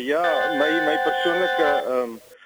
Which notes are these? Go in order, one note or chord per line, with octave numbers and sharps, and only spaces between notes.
C5 F#5 G5 A6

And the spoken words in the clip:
Ja, my my persoonlike ehm um,